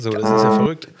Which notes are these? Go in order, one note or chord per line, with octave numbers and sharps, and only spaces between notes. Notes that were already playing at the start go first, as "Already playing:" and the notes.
A2 G#3